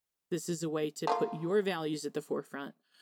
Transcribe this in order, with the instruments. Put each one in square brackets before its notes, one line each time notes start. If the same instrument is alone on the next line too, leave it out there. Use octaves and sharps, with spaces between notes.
[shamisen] A3 A#3 F4